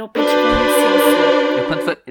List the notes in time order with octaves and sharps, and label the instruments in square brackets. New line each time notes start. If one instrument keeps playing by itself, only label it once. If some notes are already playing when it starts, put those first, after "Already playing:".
[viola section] D4 F#4 B4 C5 D5